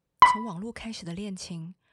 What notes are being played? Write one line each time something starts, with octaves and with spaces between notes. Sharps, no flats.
B5